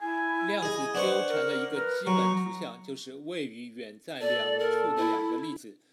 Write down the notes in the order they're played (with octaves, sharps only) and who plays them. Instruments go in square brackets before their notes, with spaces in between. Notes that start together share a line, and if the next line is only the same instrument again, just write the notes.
[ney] E4 [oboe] G#5
[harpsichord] G#4 D#5
[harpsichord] D4 C5 C#6 [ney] B4 [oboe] F#5
[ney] A#4
[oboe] A#4 [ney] B4
[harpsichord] F#3 [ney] A#5 [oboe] C#6
[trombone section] A#2 A4 [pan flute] D5
[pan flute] A#4
E4